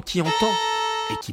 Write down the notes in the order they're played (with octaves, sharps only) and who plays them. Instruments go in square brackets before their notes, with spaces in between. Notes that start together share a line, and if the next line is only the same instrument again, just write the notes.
[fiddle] A4 A#5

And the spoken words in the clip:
qui entend et qui